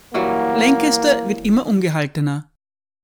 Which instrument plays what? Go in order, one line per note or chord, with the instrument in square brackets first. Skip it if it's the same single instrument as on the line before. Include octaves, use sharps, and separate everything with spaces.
[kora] E3 F#3 G3 [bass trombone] A#3